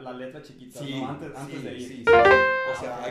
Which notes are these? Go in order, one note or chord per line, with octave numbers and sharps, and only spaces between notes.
A#4
F4
D5
G4
C5